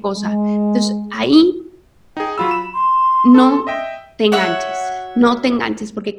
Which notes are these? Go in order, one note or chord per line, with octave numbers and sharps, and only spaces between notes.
G#3
D#4 G#4 G5
F#3 F4 B5 E6
E7
C6
A4
D#5 E5 G5
F#4 C#5 E5 F#5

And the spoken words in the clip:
cosa. Entonces ahí no te enganches, no te enganches, porque